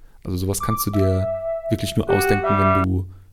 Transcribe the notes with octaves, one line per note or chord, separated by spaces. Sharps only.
D6
E5
F#4 G4
G3 E5